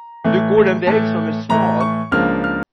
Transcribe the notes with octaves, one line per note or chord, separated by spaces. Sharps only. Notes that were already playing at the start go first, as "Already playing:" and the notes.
Already playing: A#5
A2 E3 A3
A2 E3 A3 A5
A2 E3 A3 A#5
C#6
C#2 C#3 F3 A#3 D4 F6
F6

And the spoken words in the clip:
Och du går den väg som är smal.